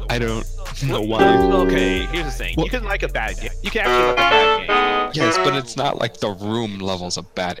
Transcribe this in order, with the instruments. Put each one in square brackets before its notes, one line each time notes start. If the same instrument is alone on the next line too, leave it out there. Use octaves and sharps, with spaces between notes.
[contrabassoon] F#2 [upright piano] G4
[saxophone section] B2
C#4 F4
A3 D4 A4
A2 G#3 B3 D#4
E3
F#3 E5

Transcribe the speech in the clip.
I don't know why no, you. Okay, here's the thing. Well- you can like a bad game. You can actually like a bad game. Yes, but it's not like the room levels of bad.